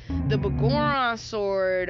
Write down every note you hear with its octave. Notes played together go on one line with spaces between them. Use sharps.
E2 C#4
C4
C#3
B3
C#2
C#3
A#3